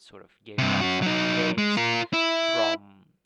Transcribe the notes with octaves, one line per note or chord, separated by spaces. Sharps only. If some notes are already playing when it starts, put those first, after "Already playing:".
G2 C3
C#4 F#4
F#3 D#4
G#3
F4 A#4
E4